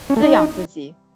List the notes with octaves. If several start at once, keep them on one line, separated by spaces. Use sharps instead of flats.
C#4
A3
D#4